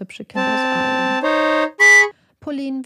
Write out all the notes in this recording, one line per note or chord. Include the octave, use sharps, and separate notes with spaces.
C4 A5
D#4 C5 C#5
G#4 B5 C#6 B6